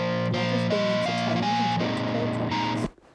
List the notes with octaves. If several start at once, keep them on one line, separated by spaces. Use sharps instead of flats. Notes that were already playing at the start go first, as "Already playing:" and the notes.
Already playing: A#2 F3 A#3 C5
A#2 F3 A#3 C5
D#5
A#2 F3 A#3 F5
F5
G#5
A#2 G#3 C4 D#4
A#2 G#3 C4 D#4 A#5